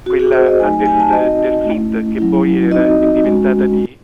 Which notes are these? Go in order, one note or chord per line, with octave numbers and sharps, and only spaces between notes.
C4 F#4
G#4
C5
D#5
F#3 A3 D#4 G#5
G#5
G#5
A5
C4 D#4 F#4 D#5
A3 C#4 E4
F#3 C#4 E4
C4 D#4 F#4 D#5
G#3 C#4 F#4